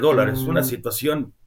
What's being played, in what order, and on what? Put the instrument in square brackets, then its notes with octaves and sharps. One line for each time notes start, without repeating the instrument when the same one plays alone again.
[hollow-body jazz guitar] C3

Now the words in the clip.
dólares? Es una situación,